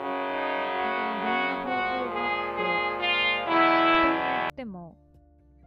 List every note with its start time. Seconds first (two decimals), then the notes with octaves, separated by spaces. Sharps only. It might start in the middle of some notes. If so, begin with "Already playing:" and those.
Already playing: F#2 C#3 F#3
0.29 D#4
0.74 F#4
1.19 F#4
1.64 A#2 F3 G#3 F#4
2.10 G#4
2.55 G#4
3.00 F4
3.45 E2 B2 F#3 E4